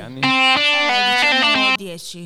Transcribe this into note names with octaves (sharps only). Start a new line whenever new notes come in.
C4
D4
B3
D4
C4
D4
C4